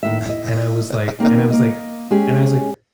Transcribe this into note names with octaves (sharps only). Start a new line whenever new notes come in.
D#2 A2 E5
E4 D#5
D#3 A#3 C4 A#4
A#3 D#5
G#3 C#4 G4 G#4